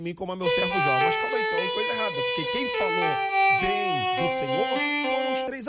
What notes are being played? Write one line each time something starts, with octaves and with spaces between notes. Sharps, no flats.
B4
G4
A4
A4
B4
B4
B4
A4
G4
G4
F#4
C4
C4
D4
C4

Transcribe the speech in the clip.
mim como a meu servo Jó, mas calma aí, tem uma coisa errada, porque quem falou bem do Senhor foram os três